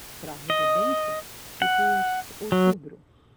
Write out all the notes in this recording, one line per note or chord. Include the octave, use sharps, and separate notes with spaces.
D#5
F#5
F#3